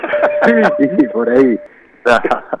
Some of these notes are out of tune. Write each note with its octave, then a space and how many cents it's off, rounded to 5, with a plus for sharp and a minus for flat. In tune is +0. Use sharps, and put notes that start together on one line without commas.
D5 +20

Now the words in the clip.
sí, sí, por ahí.